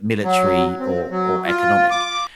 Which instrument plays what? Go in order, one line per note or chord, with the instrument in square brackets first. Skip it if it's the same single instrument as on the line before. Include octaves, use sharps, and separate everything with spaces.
[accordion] F#3
C4
F#3
F4
D6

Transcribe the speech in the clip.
military or or economic.